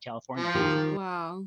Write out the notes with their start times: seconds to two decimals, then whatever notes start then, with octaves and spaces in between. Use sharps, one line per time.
0.37 F3
0.54 D#3 G4